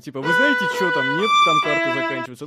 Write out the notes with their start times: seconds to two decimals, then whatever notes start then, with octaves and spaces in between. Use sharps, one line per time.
0.23 B4
0.72 B4
1.21 D6
1.65 E4